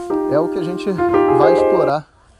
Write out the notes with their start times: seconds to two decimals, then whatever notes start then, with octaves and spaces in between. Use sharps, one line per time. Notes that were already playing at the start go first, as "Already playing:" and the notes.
Already playing: F4
0.10 D#4 G4
0.98 F4
1.09 F4
1.13 D#4 G4
1.28 F4 G#4
1.43 G#4 C5
1.58 C5 D#5